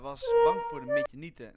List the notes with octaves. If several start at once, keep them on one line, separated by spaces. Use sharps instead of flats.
C5
A#4
D5